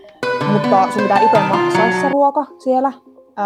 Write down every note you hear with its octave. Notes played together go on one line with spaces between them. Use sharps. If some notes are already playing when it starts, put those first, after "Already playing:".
B4
D3
B3
C5
A5
D#3
F4
F#3